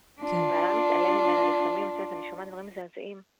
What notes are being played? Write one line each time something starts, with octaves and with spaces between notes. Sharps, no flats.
D4 F4